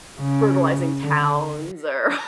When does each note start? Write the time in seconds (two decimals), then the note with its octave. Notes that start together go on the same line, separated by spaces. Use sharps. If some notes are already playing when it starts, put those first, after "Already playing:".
0.20 C#3
1.03 D3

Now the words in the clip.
brutalizing towns or